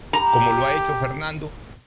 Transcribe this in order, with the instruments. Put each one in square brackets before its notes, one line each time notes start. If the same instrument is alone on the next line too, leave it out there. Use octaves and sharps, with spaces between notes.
[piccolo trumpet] G4 [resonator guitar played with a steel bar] A#5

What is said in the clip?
como lo ha hecho Fernando,